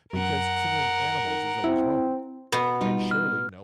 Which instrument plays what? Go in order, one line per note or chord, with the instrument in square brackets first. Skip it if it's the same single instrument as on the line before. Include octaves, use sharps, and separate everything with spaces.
[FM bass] F#2 [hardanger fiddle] A#4 F#5
[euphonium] D#3
[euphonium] C4 [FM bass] E4
[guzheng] B2 B3
[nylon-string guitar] G3 D#4 F4
[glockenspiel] F6